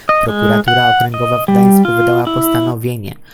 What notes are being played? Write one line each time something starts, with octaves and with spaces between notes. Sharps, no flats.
D#5
G#3
F#5
D#5
G3
F4
E4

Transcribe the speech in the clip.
prokuratura okręgowa w Gdańsku wydała postanowienie